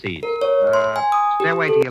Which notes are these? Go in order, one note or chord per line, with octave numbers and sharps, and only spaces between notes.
A#4
C#5
C6
G#5
D#6
G4
A4